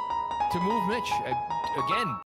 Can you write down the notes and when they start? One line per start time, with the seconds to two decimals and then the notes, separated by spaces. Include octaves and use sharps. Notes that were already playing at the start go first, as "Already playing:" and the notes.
Already playing: A#5 B5
0.10 A#5
0.31 A#5
0.40 G#5
0.51 B5
0.61 B5
0.70 A#5
0.91 B5
1.11 G#5
1.31 G#5
1.50 A#5
1.64 A#5
1.78 C#6
1.91 E6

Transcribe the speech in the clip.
to move Mitch. I, again,